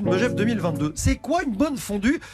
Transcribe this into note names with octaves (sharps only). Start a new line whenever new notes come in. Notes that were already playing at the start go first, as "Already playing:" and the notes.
A2 C#3 F3 A#3 C#4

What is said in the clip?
de Megève 2022. C'est quoi une bonne fondue?